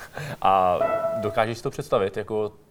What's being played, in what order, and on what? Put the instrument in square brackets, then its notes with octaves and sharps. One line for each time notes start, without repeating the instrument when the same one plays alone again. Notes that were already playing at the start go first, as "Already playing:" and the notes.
[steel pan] E5